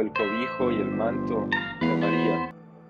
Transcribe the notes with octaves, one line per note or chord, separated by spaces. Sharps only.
C5 E5
G1
F5 A#5
E2 B4 F5
B3 C5